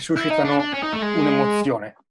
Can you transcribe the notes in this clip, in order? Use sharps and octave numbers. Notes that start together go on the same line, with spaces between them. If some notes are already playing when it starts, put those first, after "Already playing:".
E4
D#4
D4
D4
C#4
D#4
A3
G#3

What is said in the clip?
suscitano un'emozione.